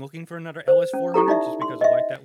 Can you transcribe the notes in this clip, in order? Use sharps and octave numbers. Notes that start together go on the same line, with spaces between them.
C5
C#4
E4 G4 A4 A#5
D#4 D5 E5
C6
D#5 E5